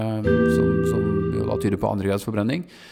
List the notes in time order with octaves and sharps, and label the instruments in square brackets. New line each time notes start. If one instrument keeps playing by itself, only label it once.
[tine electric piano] E2 E3 G6 [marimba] A#3 C4 B4 [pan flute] G4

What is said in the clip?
som, som, jo da tyder på andregrads forbrenning.